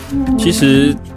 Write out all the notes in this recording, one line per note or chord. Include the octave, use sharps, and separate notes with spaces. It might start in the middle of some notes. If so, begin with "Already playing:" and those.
C#4
C4
A3
A3
C4